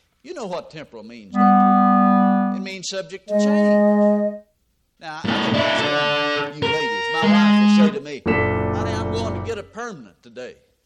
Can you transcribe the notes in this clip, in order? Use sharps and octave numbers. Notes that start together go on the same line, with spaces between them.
G3 B3
G#3 D#5
A#2 A4
D4 E4
A4 D5
A#4
G#3
F#1 A#2 D4 A4 B6 E7